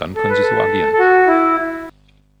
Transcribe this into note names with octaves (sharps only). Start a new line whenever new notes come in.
A4
B4
A4
A4
F#4
E4